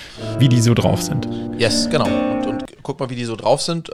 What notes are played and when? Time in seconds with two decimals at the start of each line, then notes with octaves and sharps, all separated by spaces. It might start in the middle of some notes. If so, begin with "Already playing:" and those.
0.17 F#2 A2 D#3 E4
0.75 G2 B2 F3
1.07 A#2
1.66 D#2 A#3 D4
2.05 C3 D4 C#5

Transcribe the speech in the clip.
wie die so drauf sind. Yes, genau. Und, und guck mal, wie die so drauf sind.